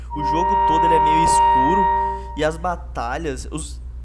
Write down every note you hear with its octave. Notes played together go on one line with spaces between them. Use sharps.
G3 A#5